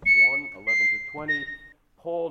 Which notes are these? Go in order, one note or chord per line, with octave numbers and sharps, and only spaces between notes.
C#7
C7
A#6